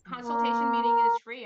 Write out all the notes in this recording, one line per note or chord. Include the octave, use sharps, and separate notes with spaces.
A#3
A#4